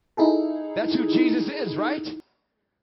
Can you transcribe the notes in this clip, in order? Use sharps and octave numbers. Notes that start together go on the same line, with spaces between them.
D#4 E4 G#4 A4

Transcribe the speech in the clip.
That's who Jesus is, right?